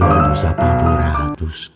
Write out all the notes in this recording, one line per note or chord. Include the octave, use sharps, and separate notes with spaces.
G1 G2 D3 D6
D#6
E6
B1 B2
D#6
D3 D6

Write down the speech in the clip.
olhos apavorados.